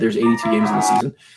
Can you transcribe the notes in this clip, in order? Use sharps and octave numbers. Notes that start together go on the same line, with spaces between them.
D5 A#5
E4
F#3 D#4 E5
C#4
F#5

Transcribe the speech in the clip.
There's 82 games in the season.